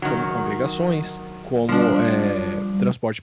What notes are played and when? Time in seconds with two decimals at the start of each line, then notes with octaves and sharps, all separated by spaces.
0.02 D#3 F#3
1.69 F3 G3 D4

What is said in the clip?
como congregações, como é, transporte